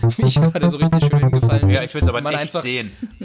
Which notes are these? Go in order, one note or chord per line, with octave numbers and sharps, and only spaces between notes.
A#2
C3
D3
E3
F3
E3
E3
D3
D3
C3
C3
A#2
A2
G2
F2